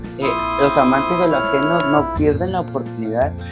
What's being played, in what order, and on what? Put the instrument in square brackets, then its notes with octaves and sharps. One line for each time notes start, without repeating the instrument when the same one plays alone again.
[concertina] E4 [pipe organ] C6 D#6
[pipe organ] C#5 F6